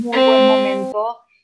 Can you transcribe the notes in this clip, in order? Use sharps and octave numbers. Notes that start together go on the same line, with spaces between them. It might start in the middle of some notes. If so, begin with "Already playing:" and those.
C4